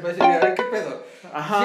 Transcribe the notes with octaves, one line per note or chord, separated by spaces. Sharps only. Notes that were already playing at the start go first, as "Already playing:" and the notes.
C#4 F4 G5
F#4 D#5
B4